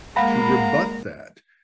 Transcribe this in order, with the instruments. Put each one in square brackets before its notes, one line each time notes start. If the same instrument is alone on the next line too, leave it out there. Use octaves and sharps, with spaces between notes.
[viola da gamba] G#3 A#3 [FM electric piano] F5 F#5 B5 [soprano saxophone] A#5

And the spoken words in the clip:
to rebut that.